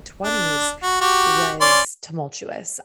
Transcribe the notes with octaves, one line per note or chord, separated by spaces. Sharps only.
D4
F#4
F#4 G4
C#4 D5 C6